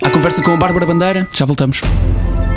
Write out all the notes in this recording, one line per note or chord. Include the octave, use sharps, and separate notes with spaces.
D4 D#4 F#4 A4
D#6 B6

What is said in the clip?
À conversa com a Bárbara Bandeira, já voltamos.